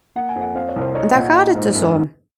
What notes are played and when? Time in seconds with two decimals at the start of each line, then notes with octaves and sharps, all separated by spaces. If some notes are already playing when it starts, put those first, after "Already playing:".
0.16 A#3 F#5
0.29 G#5
0.35 F2
0.41 F#5
0.55 C4 F5
0.69 C#5
0.76 C2
0.81 C5
0.95 D#4 C#5
1.15 A#2 F#5
1.35 D#4
1.55 G#2
1.75 F#2